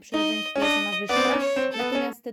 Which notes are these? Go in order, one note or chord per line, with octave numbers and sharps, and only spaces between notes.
D#4 D#5
C#4
D4 D#5
B3 D5
C4
B3
C#4
C#5
C4
A4
B3
C#4